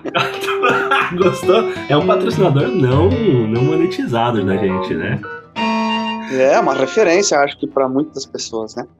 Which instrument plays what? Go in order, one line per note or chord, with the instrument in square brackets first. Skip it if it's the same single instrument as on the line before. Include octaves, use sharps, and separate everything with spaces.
[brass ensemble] G4
[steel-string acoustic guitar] C5
F#4
E4
F#3
D#3
F#4
F#2
D3
F#4
[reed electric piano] G#2 G#3 C#4 F#4
A4 C5 D#5 E5 G5
F#4 A#4 C#5 A5 C6 D6
A#3 D4
G2 G#3 D#4
A#4 E6 F#6
[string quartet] A3 A#5
[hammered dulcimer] F4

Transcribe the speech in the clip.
Gostou? É um patrocinador não não monetizado da gente, né? É uma referência, acho que para muitas pessoas, né?